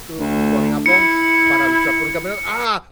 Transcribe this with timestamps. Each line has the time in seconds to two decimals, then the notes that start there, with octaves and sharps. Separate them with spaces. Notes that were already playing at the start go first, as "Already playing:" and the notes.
0.16 D2
0.86 E4 C#7